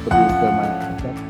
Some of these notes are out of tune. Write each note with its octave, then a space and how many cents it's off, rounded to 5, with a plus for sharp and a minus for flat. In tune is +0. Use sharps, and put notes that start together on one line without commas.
F3 +0 F#5 +0